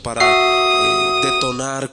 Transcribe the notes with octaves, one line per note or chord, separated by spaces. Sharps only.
F#4 E5 D#6 C7